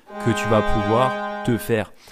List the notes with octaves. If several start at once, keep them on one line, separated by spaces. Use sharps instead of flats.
G#3 G5